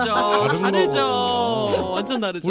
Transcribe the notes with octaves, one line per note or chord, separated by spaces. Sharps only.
F3 A#3 F4 G#4
G#3
B2 C#4 B4 C5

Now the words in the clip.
다른 다르죠. 거거든요. 완전 다르죠.